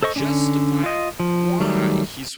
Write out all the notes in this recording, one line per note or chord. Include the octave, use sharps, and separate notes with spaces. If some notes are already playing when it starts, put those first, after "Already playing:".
A4 C5 D#5 C#6
D3 C#4 D4
F4 D#5
F3
D#3 F#3 G3 A3